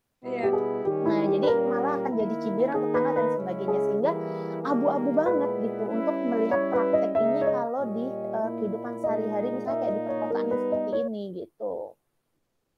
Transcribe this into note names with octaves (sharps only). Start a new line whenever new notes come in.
B2 G3 B3 E4
G4
G#4
D#3 G3 C#4 G4
E4
G4
B4
A#2 G3 A#3 C#4 A#4
D#3 A#3 E4
D#3 A#3 D#4 G#4
B4
B4
C#3 G#3 C#4 E4
G#4
E3 G3 A#3 E4
D#3 G3 A#3
A#2 G#3 B3 E4 B4
G3 C#4 E4
G3 C#4 E4 C#5
B4
D#5
C#3 G#3 D#4 E5
C#5
D#5
A#2 G3 C#4
A#2 A#3 E4
A#2 G#3 D#4 D#5
A#2 A#3 D#4 E5
D#5
C#5
G3 B3 D#4 A#4
B4
D#5
C#5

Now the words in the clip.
Iya. Nah, jadi malah akan jadi cibiran tetangga dan sebagainya sehingga abu-abu banget gitu untuk melihat praktek ini kalau di uh, kehidupan sehari-hari misalnya kayak di perkotaan yang seperti ini gitu.